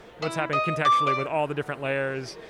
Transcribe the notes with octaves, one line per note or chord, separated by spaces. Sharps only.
E4
D#5
D6
D5